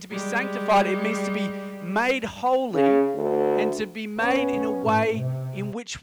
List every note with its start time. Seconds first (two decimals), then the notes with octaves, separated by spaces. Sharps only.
0.10 G3 G#3
2.74 C#3
3.15 D2
4.18 B3 C#4
4.82 A2
5.16 C3